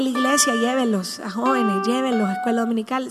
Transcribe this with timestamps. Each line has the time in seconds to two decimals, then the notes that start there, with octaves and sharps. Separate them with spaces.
0.15 D5
1.46 G4
2.12 F#5